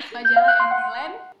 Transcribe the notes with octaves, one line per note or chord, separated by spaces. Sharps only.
G6
F5
F#6
C6
F#5